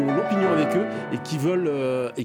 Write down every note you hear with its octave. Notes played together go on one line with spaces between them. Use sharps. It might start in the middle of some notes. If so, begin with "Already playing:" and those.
Already playing: C#3 F#3 A3 C#5 E5
D5 F#5
D5 F#5
E5
A2 E3 G3 B3 D5 F#5
D3 F#3 B3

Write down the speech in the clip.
ont l'opinion avec eux et qui veulent, euh, et